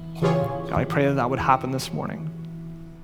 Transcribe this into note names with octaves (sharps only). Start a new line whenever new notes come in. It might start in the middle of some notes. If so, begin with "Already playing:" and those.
C#3 E3 F4 G4 G#4 C#5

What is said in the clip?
God, I pray that that would happen this morning.